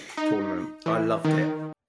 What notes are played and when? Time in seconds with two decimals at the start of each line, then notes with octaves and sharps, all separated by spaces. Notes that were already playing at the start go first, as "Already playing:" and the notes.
0.17 D#4
0.86 E3
1.25 D#3